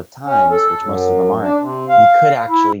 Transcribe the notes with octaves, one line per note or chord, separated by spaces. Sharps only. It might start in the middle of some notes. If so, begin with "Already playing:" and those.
C#4
A4
F#2
D4
C3
F5
E4